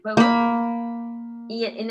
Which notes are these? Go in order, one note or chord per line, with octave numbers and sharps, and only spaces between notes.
A#3 B5